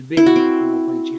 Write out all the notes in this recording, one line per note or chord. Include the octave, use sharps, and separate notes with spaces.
E4
F#4
C4